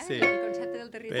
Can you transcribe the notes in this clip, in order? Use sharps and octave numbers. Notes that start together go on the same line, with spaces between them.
F4 C#5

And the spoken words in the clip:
sí. el concepte del territori.